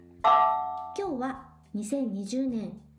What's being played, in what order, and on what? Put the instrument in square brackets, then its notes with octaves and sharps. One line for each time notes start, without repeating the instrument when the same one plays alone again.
[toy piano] E5 F#5 A5 D6 E6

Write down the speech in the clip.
今日は2020年